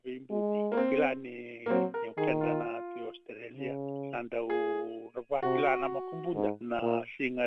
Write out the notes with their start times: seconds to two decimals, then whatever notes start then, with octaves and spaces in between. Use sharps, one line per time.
0.31 G#3
0.72 A#3
0.77 C4
1.66 A#3
1.70 F#3 C4
1.94 A#4
2.17 D#3 G#4
2.41 F4
3.57 C#3
4.50 G#4
5.42 C3 F#4
6.35 G#2
6.82 A#2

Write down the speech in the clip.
vimbundi. Au kila ni ni ukenda na ti Australia. Sandau ravakila na makumbunda na singa